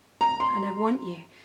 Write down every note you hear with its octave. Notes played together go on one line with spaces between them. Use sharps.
A#5
C6